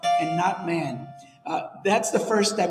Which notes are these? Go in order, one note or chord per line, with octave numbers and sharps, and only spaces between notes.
D5 F5